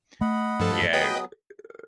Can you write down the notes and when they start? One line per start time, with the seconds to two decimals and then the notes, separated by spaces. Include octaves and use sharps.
0.21 A3 D#5 F#5 B5
0.60 G2 F3 A4
0.93 F#3 B3 G#4 B4 D#5 G5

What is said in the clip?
ég